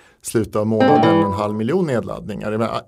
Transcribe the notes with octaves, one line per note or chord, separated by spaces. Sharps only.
C4
D3
A2
E3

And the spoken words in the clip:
slutet av månaden en halv miljon nedladdningar.